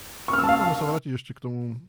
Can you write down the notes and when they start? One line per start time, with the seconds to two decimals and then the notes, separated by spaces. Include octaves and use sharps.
0.28 C#6
0.33 F6
0.38 E6
0.44 A5
0.49 F5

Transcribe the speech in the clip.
Môžeme sa vrátiť ešte k tomu.